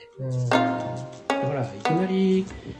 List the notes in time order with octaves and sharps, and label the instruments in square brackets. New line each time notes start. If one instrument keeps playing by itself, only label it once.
[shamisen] C4 D#4 F4
C#4
B3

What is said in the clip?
うん。だから、いきなり、